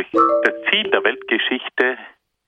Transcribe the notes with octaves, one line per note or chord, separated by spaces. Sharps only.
E4 A#4 C5 C#6 D6 E6
D5
G4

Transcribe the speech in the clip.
das Ziel der Weltgeschichte